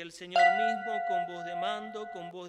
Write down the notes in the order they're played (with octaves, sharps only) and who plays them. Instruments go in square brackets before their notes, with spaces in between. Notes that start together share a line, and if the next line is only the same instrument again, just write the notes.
[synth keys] F5 F#5 F#6 B6